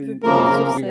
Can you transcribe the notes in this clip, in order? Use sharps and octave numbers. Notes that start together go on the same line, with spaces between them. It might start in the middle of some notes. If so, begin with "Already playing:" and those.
F#2 C#3 F3 A#3 A#4
A#4